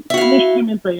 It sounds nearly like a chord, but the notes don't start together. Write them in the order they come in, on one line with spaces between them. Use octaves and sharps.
E5 F#4 F5 E4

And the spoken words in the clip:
nem experimentei.